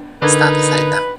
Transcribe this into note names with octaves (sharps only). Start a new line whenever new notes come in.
D3 D#4 A#4 B4 G#6